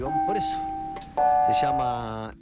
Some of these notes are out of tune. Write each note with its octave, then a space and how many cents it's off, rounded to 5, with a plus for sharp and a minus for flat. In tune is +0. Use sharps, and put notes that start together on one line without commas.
D#4 +25 G5 +0
D5 +0 F#5 +0 A5 -35